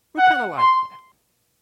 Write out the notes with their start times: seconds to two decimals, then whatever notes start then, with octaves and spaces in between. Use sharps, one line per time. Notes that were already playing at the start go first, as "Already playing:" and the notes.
0.18 F#5
0.58 C6